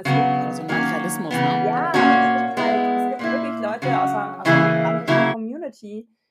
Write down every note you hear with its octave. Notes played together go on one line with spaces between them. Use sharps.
C#3 F#3 B3
D#3 F#3 A#3 C#4
C#3 E3 B3
A#2 A#3 C#4 F#4
G#3 B3 E4
A#2 A#3 E4
C#3 F#3 C#4 F#4
C#3 E3 A#3 E4 G#4
C#3 F#3 A#3 E4